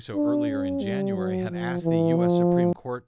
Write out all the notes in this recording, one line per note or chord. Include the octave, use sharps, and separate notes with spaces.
D4
C#4
G3
F#3
F3
E3
F3